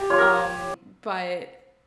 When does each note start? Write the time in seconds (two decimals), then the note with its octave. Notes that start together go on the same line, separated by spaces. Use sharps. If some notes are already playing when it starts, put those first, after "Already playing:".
Already playing: G4
0.10 F4 C#5
0.18 A#4